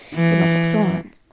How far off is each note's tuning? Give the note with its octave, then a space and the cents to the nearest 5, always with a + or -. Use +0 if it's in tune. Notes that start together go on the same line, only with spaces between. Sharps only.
E3 +20